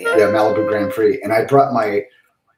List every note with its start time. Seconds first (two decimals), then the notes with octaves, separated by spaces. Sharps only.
0.05 A#4
0.13 C5